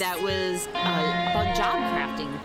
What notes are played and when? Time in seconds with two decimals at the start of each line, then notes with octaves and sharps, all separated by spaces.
0.13 G#4 G#5
0.75 F3 F#3 F4 D#5
1.46 A#4
1.76 A3 C4 C#4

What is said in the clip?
that was uh, about job crafting.